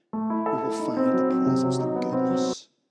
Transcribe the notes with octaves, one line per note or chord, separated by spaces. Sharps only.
A3
E4
A4
E4
D#4
C4
F#3
C4
C3
F#3
D#4
B3
C4
F#3